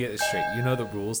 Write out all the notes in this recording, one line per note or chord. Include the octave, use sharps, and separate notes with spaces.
D#5 G#5 G6